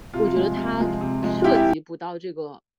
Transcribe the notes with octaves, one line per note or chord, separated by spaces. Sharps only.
C3 F4
F3 G#3
C3
F3 G#3
C3
F3 G#3
C3 E4 G4
E4 G4